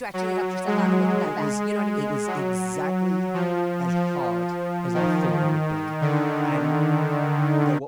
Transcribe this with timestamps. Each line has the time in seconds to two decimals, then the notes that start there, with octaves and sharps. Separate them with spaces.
0.14 F#3
0.67 G#3
2.27 F#3
3.34 F3
3.88 F3
4.94 D#3
6.01 D3